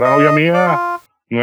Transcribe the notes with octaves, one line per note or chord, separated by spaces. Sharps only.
D#5
D5
F4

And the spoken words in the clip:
era novia mía, no